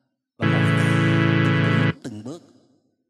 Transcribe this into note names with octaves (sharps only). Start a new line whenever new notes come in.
A2 C#3 E3